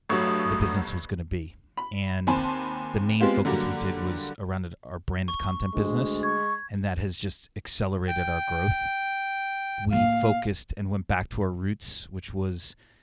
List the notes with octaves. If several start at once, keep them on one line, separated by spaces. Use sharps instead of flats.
A1 G2 F#3 A3 C#6 D#6
B5
D#2 C4 G#5 A5 B5 C6
G#3 B3 C4 F4 G4 C5
D3 F#3 G3 A#3
C#6
D2 G#3
C#6 G#6
G5
A2 A#3 F5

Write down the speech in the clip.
the business was going to be. And the main focus we did was around our branded content business, and that has just accelerated our growth. We focused and went back to our roots, which was